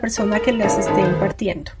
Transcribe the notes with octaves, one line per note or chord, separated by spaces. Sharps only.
A#4 D#5
A#4 B4
A#2 C#3 E3 F3 G3
D#3 F3 G#3 B4
B3 C5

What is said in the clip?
persona que las esté impartiendo.